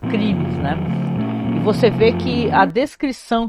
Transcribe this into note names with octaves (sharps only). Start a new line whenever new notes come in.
A#2 F3 C4
F#2 C#3 F3 A#3
F2 D#3 F#3
C#3 F3 A3
A#2 A3 C#4
A#2 F#3 A#3 C#4
C3 F3 A#3
F#2 F3 A3
F2 D#3 A#3 C#4